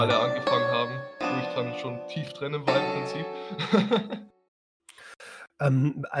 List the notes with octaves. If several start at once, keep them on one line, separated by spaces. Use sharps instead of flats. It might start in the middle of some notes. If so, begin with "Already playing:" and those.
Already playing: F#3 A3 D4
D5
C#5
F3 B3 D4
F#3 C#4 A4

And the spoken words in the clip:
alle angefangen haben, wo ich dann schon tief drinnen war im Prinzip. ähm,